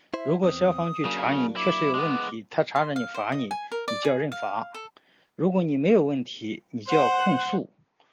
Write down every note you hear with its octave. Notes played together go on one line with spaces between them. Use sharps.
E4 C5 E5
E2 C4 D#6
C#3 F#3 A#3 D4
E4 D6
G#3 B3
C6
F5
C5
D#5
G#5
A#4
D5
G#4
F5
A4
C5 F#5